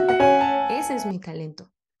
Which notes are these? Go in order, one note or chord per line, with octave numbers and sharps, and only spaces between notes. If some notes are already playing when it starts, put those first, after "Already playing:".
Already playing: F#4 E5
F#5
C#4 G#5
A5